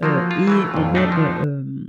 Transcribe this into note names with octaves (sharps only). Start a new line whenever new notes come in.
F3 F#3 A#3
F4
E3 F#3 A3
F2 A#2
A3 D4 D#4
F3